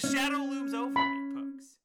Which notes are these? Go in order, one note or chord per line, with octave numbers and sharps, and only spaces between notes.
C#4
B5